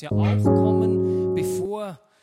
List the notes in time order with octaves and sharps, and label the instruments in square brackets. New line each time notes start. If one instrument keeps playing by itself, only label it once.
[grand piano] G#2
F#3 C#4 G#4 C#5